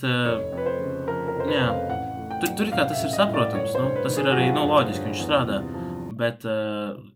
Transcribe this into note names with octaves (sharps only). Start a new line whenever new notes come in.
F1 C#5
F2
B4
C5
C#3
F3 A#4
A#4
F1 C5
B4
F2
F5
A1 F#5
A2
G5
F#3
A1 F5
E5
A1
D#5
A2
D5
G1 C#5
C5
G2
B4
D#3
G#4
F#4
F#3 F4
G1
G2
E2
C3
F3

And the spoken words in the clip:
Uh, jā, tur, tur kā tas ir saprotams. Nu, tas ir arī nu, loģiski, viņš strādā. Bet uh,